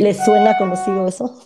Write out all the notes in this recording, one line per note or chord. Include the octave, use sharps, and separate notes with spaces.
F#5
F#4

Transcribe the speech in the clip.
¿Les suena conocido eso?